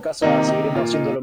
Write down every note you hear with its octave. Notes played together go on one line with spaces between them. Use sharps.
C3 D#3 A#3 D#4
D#4
A#2 A#3 F4
D#4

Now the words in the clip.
casa seguiremos haciendo lo